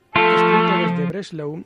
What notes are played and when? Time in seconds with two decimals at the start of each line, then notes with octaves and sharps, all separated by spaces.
0.16 F3 A3 F4 A4 A5